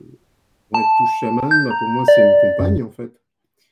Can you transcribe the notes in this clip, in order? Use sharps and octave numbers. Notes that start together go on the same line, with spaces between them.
A5
G6
A#5
D5
F#2